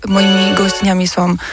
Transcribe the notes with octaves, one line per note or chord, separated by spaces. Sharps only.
F#4 A4 C#5 D5 F#6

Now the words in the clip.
Moimi gościniami są